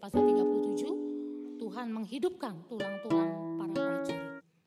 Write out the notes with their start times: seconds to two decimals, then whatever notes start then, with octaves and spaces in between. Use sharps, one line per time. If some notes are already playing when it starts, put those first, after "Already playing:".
0.14 B3 D4 G#4
2.80 D5
3.10 E3
3.76 C#4
4.09 A#4